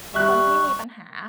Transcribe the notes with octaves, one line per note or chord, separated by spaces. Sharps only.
G3 E5 C#6 F#6